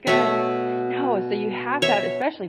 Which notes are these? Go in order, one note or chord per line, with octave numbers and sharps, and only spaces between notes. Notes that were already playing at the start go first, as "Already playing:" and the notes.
B2 A3 C#5 E5
C#5 E5